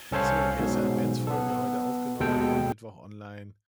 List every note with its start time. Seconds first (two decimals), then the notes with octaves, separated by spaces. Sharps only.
0.11 C2 C#4 A4 C5 C#5 F5
0.59 G#2 B2 F#3
1.27 B3 A4
2.20 D#2 B2 G#3 A4 G5